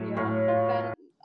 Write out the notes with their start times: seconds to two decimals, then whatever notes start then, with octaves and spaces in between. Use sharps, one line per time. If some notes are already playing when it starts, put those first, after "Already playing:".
Already playing: A2 F#3
0.16 A2 C#5 F5
0.48 F4